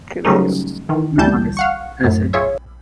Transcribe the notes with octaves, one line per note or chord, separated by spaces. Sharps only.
C#3 F#3 G3 A3 C#4 D#4
D#3 E3
D2 E3 G3 A5 G6
F5 F#5 C#6
F#2 A2
F4 G#4 C#5 E5